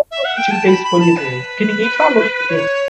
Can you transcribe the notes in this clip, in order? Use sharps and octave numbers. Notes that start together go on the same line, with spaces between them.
E5
F#5
G5
A5
B5
B5
A5
B4
C#5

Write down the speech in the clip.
objetivo ter escolhido ele. Porque ninguém falou, entendeu?